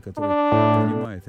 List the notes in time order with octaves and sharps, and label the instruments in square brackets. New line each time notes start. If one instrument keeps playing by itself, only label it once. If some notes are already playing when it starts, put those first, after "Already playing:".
[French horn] D4
[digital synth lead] A2